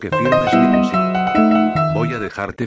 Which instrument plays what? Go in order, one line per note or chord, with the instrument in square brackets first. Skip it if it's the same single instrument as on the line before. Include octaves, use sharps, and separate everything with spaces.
[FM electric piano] D#3 [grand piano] C5
[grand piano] C5
D#5
F#5
[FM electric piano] G3 B3 E4 [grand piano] E5
[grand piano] D#5
[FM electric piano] F#3 [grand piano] E5
[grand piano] F#5
F#5
[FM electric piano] D#4 [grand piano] E5
[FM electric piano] A3
[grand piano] E5
F#5
[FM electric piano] D#3 [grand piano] E5